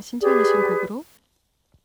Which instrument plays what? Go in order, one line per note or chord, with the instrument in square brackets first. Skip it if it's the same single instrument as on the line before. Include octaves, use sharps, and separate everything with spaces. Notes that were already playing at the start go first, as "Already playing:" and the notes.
[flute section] G4 G#4 B4 D5